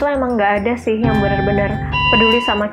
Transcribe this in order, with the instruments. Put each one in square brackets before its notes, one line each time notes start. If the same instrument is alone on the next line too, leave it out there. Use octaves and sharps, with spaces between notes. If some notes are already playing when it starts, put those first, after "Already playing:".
[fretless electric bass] G#1 D2 C3 [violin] G5 A6
[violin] B5 F7